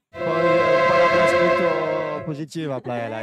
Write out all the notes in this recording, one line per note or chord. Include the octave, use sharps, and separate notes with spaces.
F4 C5 C#5 E5